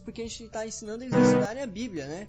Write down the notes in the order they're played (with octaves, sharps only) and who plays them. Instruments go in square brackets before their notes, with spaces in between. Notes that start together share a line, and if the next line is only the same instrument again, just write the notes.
[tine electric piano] C3 G3 B4 [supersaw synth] D#3 B3